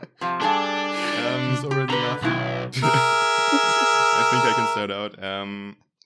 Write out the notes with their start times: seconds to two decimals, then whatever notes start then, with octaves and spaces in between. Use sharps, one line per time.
0.21 C3 F3
0.41 G2 D4 G#4 A4
1.71 G4
1.90 D3 B4 A#5
2.22 B1 F#2 D#3 E4
2.83 G#4 A#4 E5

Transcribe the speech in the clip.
um, She's already laughing. I think I can start out. Um,